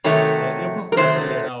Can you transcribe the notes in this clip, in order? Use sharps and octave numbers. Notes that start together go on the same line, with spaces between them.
C3 D#3 F#3 A3 C#5
A#4
C3 D#3 F#3 A3 C5